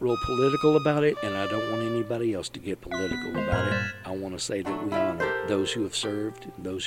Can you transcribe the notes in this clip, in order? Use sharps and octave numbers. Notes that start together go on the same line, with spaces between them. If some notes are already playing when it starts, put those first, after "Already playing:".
D#6
D5
E5 C6 F#6 B6
B3
D#3 G#3 C5 B6 F7
G2 A#2 A#4 E5 F6 G#6 F#7
G3 A6 B6 E7
F#3 A3 D4 F#4
E4 F4 E5
G4 A4 A#4 C5
G4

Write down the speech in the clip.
real political about it, and I don't want anybody else to get political about it. I want to say that we honor those who have served, those